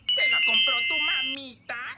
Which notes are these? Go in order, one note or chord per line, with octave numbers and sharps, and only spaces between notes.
F#7
C7
F7
E7
G7